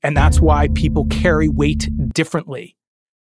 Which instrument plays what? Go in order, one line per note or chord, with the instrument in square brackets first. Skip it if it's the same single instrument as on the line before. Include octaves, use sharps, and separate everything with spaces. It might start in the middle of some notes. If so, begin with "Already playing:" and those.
[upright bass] E1 D2